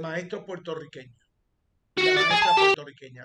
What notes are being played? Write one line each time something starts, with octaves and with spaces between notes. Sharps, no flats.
F#4
D5
G#4
A5
G4